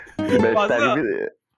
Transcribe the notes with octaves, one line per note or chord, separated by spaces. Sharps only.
D#4
B4
A4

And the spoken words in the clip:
Mais c'est arrivé.